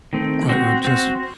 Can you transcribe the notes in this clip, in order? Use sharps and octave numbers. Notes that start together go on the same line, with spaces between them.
D#3 A3 C4
C4 F#4 C5
C4 F#4 C5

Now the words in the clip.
right, well, just